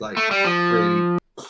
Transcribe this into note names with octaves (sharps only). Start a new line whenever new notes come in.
A3
G3
F3